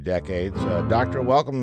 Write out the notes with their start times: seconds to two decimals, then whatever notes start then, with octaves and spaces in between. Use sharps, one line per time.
0.17 D2
0.51 E2 A2 G3 A3 B3 C4
0.83 F2